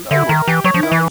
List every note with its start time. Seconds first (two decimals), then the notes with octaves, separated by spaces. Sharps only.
0.11 D3 E4
0.29 D#3 A#4
0.47 E3 G4
0.64 F#3 C#5
0.74 F3
0.83 E4
0.92 E3